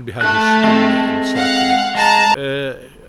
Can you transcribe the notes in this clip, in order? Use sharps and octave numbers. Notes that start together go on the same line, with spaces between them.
A3 F#6
G#3 C4 A4
F5 F#5
G#3 A5 A#5